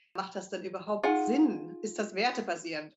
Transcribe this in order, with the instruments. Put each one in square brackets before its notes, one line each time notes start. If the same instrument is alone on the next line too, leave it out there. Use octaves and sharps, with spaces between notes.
[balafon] D#4 G#4 [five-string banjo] F4 F#5 G#5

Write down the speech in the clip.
Macht das denn überhaupt Sinn? Ist das wertebasierend?